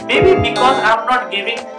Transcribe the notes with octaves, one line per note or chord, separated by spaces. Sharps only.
D3 C#4 D#4 G#4 B4 F5
G#3 F#4 C#5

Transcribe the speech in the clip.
Maybe because I am not giving